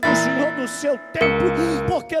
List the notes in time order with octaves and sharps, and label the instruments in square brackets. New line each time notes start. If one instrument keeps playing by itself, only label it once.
[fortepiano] A#2 E3 E4 [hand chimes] A6
[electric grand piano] C#2 C#7 [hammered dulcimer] A#3 [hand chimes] A#4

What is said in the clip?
do Senhor no seu templo, porque